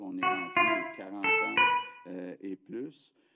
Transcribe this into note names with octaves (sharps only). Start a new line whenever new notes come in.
F#4
F4
E4
A4
B4